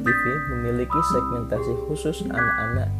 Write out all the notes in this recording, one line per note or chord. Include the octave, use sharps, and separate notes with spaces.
D#6 G6 A6 B6
B5 D#6 E6
G4 G#4
D6 F#6 G#6 B6